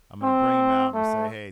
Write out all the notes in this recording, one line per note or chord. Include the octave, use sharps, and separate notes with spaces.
C4
A3